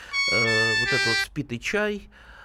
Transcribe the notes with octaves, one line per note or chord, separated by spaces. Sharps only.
C#6
A5
G4